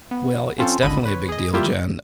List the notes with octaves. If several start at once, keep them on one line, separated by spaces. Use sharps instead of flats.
B3
F3 C4 C#4 F4 A4 C5
G#1 C#2 D3 D#5 B5 D#7
B4 C#5
G#4 D#5
G3 A#3 E4 F4 G4 E5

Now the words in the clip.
Well, it's definitely a big deal, Jen.